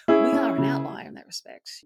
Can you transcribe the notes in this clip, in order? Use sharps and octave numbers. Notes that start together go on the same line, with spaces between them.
C#4 E4 G#4
C#4
C#3